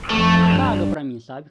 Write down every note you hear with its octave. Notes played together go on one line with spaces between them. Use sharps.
F2 A3
G2